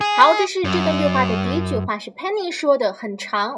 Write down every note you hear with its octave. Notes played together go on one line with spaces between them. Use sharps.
G#4
F#2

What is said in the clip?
好，这是这段对话的第一句话，是 Penny 说的，很长。